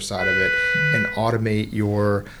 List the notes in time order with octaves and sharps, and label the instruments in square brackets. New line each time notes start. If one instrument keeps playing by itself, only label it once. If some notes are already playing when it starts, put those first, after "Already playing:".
[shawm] B4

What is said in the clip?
side of it, and automate your